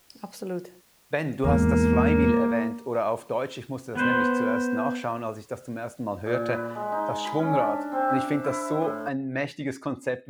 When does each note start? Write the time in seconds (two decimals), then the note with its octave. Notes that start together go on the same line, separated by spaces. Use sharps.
1.44 E2 G#2 A#3
3.95 B3 B4 C5
6.26 A#2
6.53 B4
6.75 G#3
6.92 D#4
7.25 B5
7.39 C#4
7.58 D4
7.92 C4
8.10 E5
8.44 E4
8.82 A2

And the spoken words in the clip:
Absolut. Ben, du hast das Flywheel erwähnt oder auf Deutsch, ich musste das nämlich zuerst nachschauen, als ich das zum ersten Mal hörte, das Schwungrad. Und ich finde das so ein mächtiges Konzept.